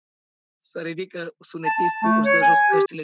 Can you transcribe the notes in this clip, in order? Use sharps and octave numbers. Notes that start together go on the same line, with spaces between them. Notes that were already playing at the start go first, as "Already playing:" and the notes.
A5
A5
A3
C#5
G#5
G4